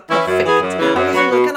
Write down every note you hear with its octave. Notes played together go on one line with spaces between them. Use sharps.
E3 C#4 E4
F#2
E3 B3 G#4
F#2
C#3 E3
F#2
F#3 B3 F#4
B2